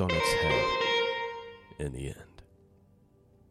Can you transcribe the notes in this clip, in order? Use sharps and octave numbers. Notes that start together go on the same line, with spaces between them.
C5
A#4
C5
A#4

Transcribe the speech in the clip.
on its head in the end.